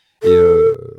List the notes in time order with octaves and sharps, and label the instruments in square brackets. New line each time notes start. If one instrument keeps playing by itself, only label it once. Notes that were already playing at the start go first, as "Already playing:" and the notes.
[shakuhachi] A4